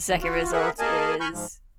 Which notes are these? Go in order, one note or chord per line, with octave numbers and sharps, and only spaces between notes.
E2
F4 F#4
G#4 A#4 B4 E5 F#5
A#3 G#4 A#4 D#5 G#5 A5
G#5 B5 C#6 F6 G6
G#2 F3